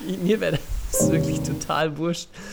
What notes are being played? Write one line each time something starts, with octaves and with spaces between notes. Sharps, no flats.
C5
F1 D#2 D#3 G3 C#5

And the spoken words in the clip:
mir wäre das wirklich total wurscht.